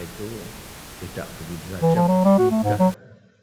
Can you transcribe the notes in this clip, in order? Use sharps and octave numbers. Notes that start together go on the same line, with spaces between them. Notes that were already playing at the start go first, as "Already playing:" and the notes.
E3
F3
F#3
G3
F#4
A3
G#2
F#3